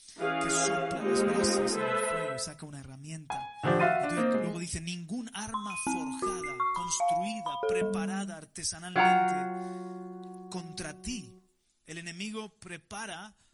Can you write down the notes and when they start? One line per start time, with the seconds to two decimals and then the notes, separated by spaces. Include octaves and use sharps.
0.19 E3 C#4 G#4 F5
0.98 G#3 A#3 C4 D#4 F4 G4
1.74 A4 B4 C5 E5
3.30 G#5
3.63 D3 D#3 F3 G4 D5
3.80 F#4 E5 F5 C6 A6 D#7
4.03 D4
4.17 A#3 C4 D#4
4.34 G#3
5.54 C6
5.70 D#7
5.87 C4
6.22 F#4
6.44 C7
6.60 C#6
6.76 B5
7.00 F5
7.46 B5
7.63 A4
7.82 G3
8.95 F#3 F4 F#5 G5 A#5